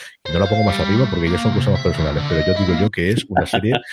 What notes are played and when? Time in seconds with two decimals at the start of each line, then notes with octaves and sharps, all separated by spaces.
0.26 C5
0.46 F5
0.67 G3
0.97 A3
1.27 A#3
1.50 C3
1.75 E5
1.94 D2
2.17 D3
2.30 D#5
2.56 E4
2.69 A#3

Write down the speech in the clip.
Y no la pongo más arriba porque ya son cosas más personales. Pero yo digo yo que es una serie